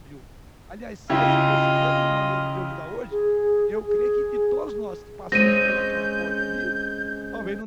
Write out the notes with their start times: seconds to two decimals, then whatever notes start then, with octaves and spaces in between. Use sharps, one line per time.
1.10 C#3 E4 F4 G4 D#5
3.11 G#4
3.87 G#4
5.32 G#3 C4 C#4 G6 A#6 D#7